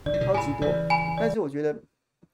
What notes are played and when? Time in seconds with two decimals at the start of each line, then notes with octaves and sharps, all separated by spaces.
0.06 D3 D5
0.14 E3
0.20 B2 D3
0.34 A2 C#3 G#5 B5
0.61 C#3 E3 D5
0.90 G#5 B5
1.18 D5